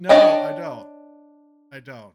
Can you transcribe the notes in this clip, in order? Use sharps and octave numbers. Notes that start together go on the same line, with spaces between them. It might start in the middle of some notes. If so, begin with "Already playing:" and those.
D4 C#5 D#5 G5